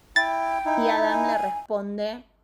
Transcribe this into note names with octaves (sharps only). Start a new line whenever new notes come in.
E4 G5 A6
D#4 E4
G#5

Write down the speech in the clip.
Y Adán le responde,